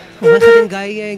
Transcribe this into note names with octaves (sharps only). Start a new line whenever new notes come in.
A#4
A#4